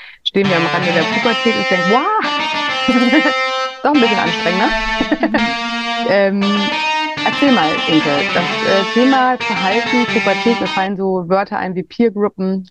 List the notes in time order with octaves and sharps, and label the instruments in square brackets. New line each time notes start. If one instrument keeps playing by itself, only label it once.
[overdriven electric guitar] D3
G3
F#3
A3
A#3
C4
D4
D#4
D4
C4
C4
A#3
A3
A#3
D4
D4
D#4
D4
C4
C4
D4
C4
D4
A#3
C4
G3
F#3
D3
G3
A3
A#3
C4
A#3
A3
G3
D#4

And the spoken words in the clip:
stehen wir am Rande der Pubertät und ich denke, wow, doch ein bisschen anstrengender. Mhm. Ähm, erzähl mal, Inke, das äh, Thema Verhalten, Pubertät, mir fallen so Wörter ein wie Peergruppen,